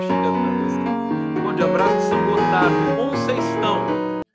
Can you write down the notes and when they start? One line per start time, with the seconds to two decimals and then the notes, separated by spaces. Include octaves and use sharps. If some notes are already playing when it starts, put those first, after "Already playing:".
Already playing: F#3
0.09 F#2 A#4
0.34 B3
0.60 C#3
0.86 A#3
1.11 D#3
1.36 D#3 F#4
1.60 F#3
1.78 A#4
1.86 G#3 G#4
2.11 E2 A#4
2.37 E2 G#4
2.61 D#3 G#4
2.86 C#4
3.13 A#2
3.37 E4 A#4
3.57 G#4
3.62 F#3 A#4
3.88 D#4 B4